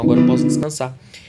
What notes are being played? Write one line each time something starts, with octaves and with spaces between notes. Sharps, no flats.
D3 F3 B3 D#4